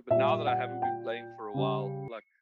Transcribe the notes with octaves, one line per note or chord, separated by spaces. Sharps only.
A#2 G3 E5
F#5
G5
C#3 G3